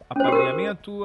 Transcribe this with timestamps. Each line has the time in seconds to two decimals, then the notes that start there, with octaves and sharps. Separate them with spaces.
0.16 C#4
0.20 C5
0.24 F#4
0.28 G4
0.32 A#4